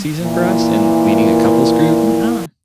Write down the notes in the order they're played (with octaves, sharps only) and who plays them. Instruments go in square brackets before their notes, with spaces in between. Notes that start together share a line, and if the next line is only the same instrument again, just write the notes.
[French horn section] A#2 E3